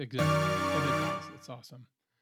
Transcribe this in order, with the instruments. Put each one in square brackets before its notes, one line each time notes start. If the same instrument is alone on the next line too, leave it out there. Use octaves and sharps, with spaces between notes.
[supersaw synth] F#2 D#3 D5 C#6 D6 F6